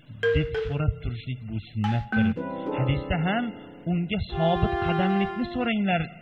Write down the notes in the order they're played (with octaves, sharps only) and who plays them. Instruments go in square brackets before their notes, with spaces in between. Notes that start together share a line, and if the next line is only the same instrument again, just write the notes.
[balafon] A#4
A4
G#5
A3
[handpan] E3 G3 C4 C#4 E4 B4
C#4 D4 E4 G#4 A4 C5
[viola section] F4 [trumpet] G4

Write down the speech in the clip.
deb so'rab turishlik bu sunnatdir. Hadisda ham unga sobit qadamlikni so'ranglar